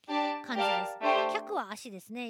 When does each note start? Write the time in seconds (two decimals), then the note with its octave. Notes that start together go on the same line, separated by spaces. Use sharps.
0.09 D4 G4 D5 A5
0.55 G4 A#4 D5 F5 A5
1.01 A3 D4 G4 C5 G5